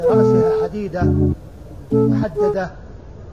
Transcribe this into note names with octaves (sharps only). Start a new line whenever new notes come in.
B4
B2 G#3 B3 A4
F2 C#3 G#3 D4 F#4
B2 A3 C#4 A4
G#4